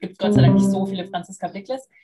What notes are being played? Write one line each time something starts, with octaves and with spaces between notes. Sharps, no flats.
G#3
C3
G3